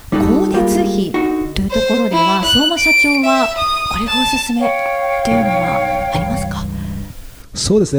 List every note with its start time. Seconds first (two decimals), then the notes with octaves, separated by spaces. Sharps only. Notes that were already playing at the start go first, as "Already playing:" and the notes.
0.12 G3 D#4 F#4 G4 A4
0.54 G3 G#3 A#3 F4 G4
1.14 D3 D#4 F#4
1.71 C5
2.12 E4
2.44 F#6
2.78 D7
3.24 E5
3.58 D#6
4.08 A5
4.59 C#5 F5 G5
5.31 B1 G2
6.14 C#2 G2 E3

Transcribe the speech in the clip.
光熱費というところでは相馬社長はこれがおすすめというのはありますか？そうですね。